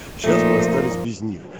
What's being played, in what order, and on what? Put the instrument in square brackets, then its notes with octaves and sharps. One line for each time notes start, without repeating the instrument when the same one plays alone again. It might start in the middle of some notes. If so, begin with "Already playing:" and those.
[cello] A#2 D#4 [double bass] F3 A#3 [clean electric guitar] A3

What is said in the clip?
Сейчас мы остались без них.